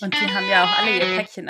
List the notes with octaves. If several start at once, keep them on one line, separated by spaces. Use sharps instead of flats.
D4
B4
G#4
B3
F#3